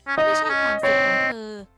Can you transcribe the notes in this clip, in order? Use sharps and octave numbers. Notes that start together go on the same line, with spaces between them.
C#4
D#4 D#5
D#4
C#4
C4 C#5